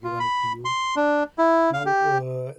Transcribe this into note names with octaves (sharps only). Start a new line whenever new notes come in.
F4
B5
C6
D4
E4
F5
G4